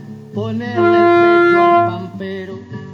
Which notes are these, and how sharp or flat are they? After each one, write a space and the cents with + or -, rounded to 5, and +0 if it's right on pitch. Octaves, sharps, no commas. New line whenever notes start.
F4 -15